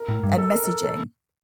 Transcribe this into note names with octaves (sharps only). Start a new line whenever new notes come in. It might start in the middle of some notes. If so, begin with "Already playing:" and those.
Already playing: A#4
A2
G2
A4
A#4
A4
A4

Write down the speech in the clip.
and messaging